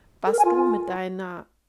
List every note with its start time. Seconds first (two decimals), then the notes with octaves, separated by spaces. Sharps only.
0.26 A4
0.33 A#4
0.39 G#5
0.45 F4